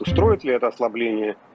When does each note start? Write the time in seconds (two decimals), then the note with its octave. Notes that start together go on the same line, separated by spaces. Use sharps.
0.07 F3
0.11 F2
0.15 G#2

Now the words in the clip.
Устроит ли это ослабление